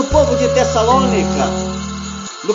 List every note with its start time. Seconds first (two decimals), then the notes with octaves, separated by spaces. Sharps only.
0.11 D#2 C#5
0.91 F#3 G3